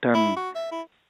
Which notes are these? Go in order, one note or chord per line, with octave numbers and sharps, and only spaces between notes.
E4
F#4
E5
E4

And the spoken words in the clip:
dann